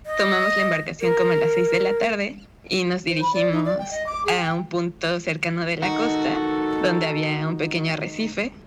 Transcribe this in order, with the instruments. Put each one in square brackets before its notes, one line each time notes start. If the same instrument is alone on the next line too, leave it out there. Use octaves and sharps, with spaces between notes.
[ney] D#5
A#4
[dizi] C5
B5
D5
D#4
D5
G5
D#5
D6
G#4
G5
[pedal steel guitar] D#3 D#4 [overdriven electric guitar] F#4 [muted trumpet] A4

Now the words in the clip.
tomamos la embarcación como a las 6 de la tarde y nos dirigimos a un punto cercano de la costa donde había un pequeño arrecife.